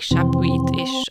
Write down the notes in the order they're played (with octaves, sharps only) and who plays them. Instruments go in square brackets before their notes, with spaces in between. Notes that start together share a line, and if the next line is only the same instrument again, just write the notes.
[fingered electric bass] F2 C3 E3 [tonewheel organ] C4